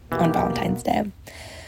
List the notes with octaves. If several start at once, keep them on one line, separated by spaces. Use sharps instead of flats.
B2 E3 A#3 G4